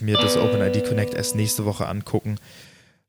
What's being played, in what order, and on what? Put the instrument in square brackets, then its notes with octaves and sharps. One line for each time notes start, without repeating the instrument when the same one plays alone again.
[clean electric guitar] B3 D5